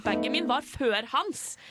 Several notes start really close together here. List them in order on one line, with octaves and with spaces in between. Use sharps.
D#4 A3 B3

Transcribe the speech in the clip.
bagen min var før hans.